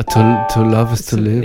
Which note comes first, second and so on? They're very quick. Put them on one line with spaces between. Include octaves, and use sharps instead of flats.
A5 D6 G5 D5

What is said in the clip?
To, to love is to live.